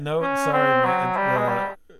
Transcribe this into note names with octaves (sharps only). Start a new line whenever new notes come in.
C#4
C4
F#3
G3
G#3
G3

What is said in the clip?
note, sorry, man. The